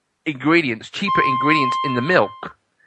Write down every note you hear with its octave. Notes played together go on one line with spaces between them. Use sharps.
C6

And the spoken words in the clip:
ingredients, cheaper ingredients in the milk